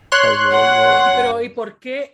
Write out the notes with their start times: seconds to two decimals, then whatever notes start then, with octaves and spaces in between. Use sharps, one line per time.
0.12 C#5 C6 F#6
0.51 F#5